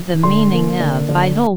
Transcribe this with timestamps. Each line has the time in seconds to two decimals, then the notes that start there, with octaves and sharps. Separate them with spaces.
0.23 D3 C6
0.52 A#3
0.80 D3
1.09 D3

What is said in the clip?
the meaning of idle